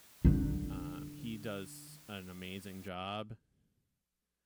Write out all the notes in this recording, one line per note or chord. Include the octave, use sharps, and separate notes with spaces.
D3 D4